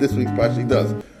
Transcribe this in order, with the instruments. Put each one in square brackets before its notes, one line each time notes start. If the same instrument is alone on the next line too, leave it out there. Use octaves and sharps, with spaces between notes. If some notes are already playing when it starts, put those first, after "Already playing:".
Already playing: [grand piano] D3
[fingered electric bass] G#2
[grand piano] D3
[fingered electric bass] B2
[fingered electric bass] A2 [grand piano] G#3